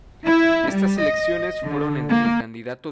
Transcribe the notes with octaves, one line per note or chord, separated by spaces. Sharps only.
E4
G3
D#5
D3
A#3